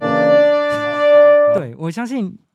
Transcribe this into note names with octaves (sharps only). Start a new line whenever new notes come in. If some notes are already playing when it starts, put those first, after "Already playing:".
Already playing: C#3 E3 A#3 D4 D5